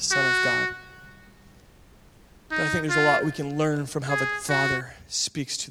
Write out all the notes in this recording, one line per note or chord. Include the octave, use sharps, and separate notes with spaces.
F#4
D#4
F4
G#4
F#4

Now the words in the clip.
son of God. But I think there's a lot we can learn from how the Father speaks to